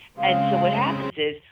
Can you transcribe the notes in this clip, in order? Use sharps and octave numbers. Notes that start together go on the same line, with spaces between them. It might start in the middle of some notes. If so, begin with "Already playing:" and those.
C#3 G#3 C4 F5